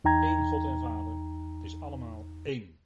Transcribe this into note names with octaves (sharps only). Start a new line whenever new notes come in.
E2 D#4 G5 A#5 G#6